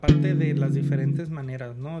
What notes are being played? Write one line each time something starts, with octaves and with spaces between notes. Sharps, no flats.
C#3 E3 F#3 B3